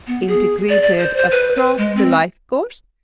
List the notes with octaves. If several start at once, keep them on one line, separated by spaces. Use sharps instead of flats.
B3
G#4
D5
D5
C5
C5
B4
B4
G#3
C4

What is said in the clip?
integrated across the life course